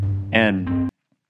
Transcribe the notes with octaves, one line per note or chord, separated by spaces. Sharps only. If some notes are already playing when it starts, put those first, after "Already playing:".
Already playing: G2
C4